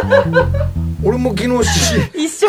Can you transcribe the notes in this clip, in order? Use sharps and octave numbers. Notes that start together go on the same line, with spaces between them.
G2
E3
F1
E2
D#2
E2